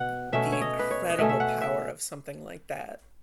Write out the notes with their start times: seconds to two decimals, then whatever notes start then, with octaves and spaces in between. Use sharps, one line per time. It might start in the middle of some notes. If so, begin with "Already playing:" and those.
Already playing: B2 F#5
0.33 B2 A3 C#4 E5
0.52 C#5
0.61 D#5
0.79 B4
0.91 C#5
1.10 D#5
1.19 B2 A3 C#4 E5
1.29 E5
1.40 F#5
1.61 E5